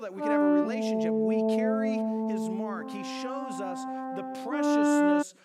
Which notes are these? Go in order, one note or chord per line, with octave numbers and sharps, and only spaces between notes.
D4
A3
C4
D4